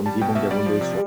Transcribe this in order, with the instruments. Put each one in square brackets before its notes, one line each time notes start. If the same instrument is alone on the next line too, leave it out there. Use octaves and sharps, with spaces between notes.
[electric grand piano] G3 A5
B2 G5
B2 E5
G3 D5
F3
C3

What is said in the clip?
Umgebung der Wunde so mhm.